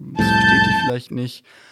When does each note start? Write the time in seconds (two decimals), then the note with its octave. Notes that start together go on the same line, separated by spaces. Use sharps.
0.19 C2 F2 A2 A5 G6